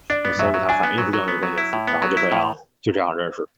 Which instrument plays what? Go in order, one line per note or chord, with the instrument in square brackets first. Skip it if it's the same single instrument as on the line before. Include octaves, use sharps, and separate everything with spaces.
[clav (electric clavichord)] D4 [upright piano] D5
[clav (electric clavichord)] B3
[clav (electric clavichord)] F#3 [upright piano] E5
[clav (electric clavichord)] F#3
[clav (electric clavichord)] D4 [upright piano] G#5
[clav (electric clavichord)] B3
F#3
F#3
B3
F#3
E4
A2
B3
F#3
E4
A2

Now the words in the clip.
又搜了一下反应式教育的关键字，然后就这样就这样认识。